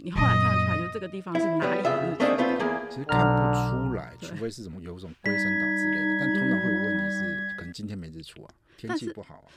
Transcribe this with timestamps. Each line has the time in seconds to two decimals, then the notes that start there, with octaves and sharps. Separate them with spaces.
0.16 F#2 A#2 D#5
1.35 E4
1.62 F#3 G3 B3
1.85 F2 C#3 F4 E5
2.20 A3 A#3 C4 D4 D#4 G#4
2.38 A3 B3 C4 F4
2.60 E2 A#3 G#4
3.09 B1 D3 A#5 F6
5.26 G3 D#4 G#6 B6